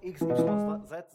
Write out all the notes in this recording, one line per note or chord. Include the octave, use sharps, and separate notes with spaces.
E3
B2
E3
G#3